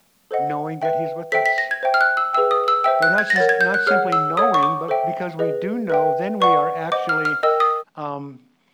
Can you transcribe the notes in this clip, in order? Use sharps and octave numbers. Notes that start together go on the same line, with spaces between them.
A4 C5 D#5 F#5
B4 E5 G5
A4 C5 E5 G5 B6
B6
A#6
G#6
C5 E5 G5
F6
F#6
E6
G#4 B4 E5 G5 E6
D#6
E6
C5 E5 G5 E6
F#6
G#6
A#6
A#4 C#5 F#5 A6
G#6
G6
F#6
G#4 C#5 F#5 F6
E6
A4 C#5 F#5 D#6
C#6
D6
A4 C5 E5 G5
G#4 B4 D#5
B4 E5 G5
B4 D5 F#5 C#6
C5 D#5 F#5 D6
F6
F6
A#4 D#5 G5 E6
D#6